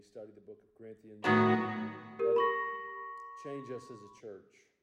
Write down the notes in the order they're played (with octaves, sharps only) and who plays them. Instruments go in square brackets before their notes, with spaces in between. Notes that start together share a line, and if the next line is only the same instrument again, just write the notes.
[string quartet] A2 F#4 [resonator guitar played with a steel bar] D#3 F#3 B3
[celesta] G4 A#4
B5 C#6 A#6